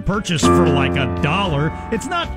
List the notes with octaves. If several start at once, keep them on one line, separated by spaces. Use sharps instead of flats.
F2 D6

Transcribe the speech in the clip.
purchase for like a dollar. It's not,